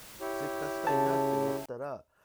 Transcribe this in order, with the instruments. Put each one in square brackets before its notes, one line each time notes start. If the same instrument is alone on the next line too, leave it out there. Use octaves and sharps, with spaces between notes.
[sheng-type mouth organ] E4 G4 C#5
[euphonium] C#3 [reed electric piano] A5